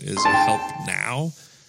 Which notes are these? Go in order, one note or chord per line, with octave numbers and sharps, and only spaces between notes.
C6
A5
G5